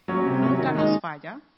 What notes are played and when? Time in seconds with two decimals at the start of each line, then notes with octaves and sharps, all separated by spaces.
0.08 F#3 C#4
0.26 C3
0.42 F#3 C#4
0.59 D#3
0.75 G#3 D#4